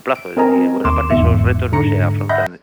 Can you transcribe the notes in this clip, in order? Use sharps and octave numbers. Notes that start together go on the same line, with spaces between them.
D7
C4 A#4 D#5 G#5 A#5
D#2 C6 D6 E7
G1 E2 G#2 E5 C#7
G#2 D3 A#5 A#6 C#7
D#5 E5 F#5 B5 G6 A#6